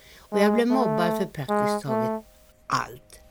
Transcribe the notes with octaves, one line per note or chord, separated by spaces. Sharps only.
G#3
A3
G#3
A3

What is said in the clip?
Och jag blev mobbad för praktiskt taget allt.